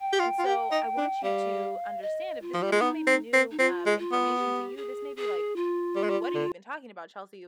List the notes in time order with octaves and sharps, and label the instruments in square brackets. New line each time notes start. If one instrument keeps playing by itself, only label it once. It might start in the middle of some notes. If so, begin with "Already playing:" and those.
Already playing: [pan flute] G5
[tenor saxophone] G4
F4
F4
G4
D#4
D4
[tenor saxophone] G3 [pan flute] F5
[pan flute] D#5
F4
[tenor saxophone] F3
G3
G#3
[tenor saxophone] B3 [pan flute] D#4
[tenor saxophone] C4
C4
[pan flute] D#4
[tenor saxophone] C4 [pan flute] F4
[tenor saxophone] G#3
[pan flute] F4
[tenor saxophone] B3
[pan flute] G4
G#4
G#4
F4
[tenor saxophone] G3
G#3
G3
D3